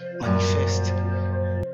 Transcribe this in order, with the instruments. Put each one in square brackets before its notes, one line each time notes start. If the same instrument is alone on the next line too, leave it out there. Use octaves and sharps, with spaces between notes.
[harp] F#2 A#2